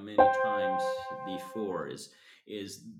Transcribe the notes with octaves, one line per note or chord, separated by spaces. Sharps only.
C5 G5